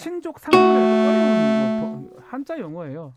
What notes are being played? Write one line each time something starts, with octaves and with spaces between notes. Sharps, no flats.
A3 F#4